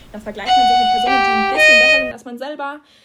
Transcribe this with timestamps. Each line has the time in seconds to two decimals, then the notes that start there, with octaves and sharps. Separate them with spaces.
0.47 F#5
1.08 G4
1.57 D#5